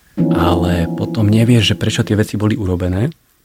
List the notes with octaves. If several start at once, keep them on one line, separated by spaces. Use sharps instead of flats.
E3 F3 A#3 B3 C#4 D#4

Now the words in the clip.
ale potom nevieš, že prečo tie veci boli urobené.